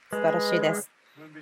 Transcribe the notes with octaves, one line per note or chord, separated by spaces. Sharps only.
G#3 B4